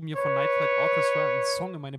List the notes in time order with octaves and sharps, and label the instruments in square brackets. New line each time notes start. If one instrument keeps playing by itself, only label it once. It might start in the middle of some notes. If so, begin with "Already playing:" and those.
[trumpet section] B4 C#5